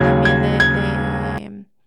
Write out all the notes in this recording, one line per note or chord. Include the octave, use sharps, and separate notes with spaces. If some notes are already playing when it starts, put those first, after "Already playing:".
Already playing: D#2 C#3 F#3 G#6
G#6
G#6